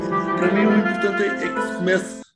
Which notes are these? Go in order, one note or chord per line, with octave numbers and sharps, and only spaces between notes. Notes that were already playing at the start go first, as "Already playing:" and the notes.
Already playing: E3 F3 G3 A3
E3 G4
G4
F3
F4
A3
G3
E4
B3
A3 F4
F4
F4
F4
C4 F4
A4
A3 B4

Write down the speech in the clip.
Para mim, o importante é, é, que se comece